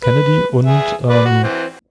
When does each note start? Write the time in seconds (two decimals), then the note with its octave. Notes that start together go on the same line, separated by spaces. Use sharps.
0.03 B4
0.66 G#4 E5
1.09 B4 D5
1.25 F#4
1.44 E3 C4